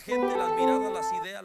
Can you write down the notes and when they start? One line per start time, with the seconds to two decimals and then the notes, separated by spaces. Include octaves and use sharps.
0.10 B3 B4
0.23 G4
0.35 A4
0.47 A4
0.58 C4 A4